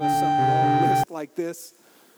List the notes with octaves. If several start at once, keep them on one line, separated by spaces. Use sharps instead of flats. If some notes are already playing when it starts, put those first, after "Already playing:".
Already playing: D3 G5
D3
C3
D3